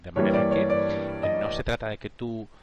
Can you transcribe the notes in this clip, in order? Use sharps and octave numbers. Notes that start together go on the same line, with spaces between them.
G2 E3 G3 A#3 C#5
D5
C#5
D5
D#5